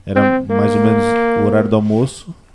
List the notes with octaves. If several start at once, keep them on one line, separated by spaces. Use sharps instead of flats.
C4
A#3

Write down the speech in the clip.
Era mais ou menos o horário do almoço.